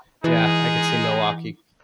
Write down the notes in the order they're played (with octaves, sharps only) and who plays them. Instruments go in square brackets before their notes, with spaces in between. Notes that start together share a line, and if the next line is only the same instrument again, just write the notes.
[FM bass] E3 [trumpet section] G#3 D#4 G#4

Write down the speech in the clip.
yeah, I could see Milwaukee.